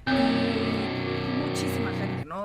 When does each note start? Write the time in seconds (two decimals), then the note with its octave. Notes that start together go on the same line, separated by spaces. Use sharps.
0.07 B1 F#2 C4 C#5
1.07 F#4